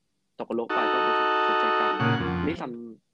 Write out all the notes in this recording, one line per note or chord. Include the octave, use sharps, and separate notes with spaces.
D#4 F#4 A4
A#2 C#3 F#5
F2